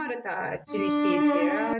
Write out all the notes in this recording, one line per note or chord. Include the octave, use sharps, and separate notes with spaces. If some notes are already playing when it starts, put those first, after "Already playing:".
D4